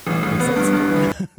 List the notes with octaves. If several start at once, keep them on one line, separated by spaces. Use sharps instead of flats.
A1
A1
B3
G2
G2
E3